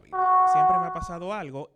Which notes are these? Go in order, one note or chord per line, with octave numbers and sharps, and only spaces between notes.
F#4